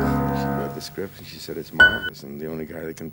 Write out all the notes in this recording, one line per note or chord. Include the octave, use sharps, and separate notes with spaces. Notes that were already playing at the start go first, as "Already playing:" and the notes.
Already playing: C#2 C#3 G#3 B3
F#6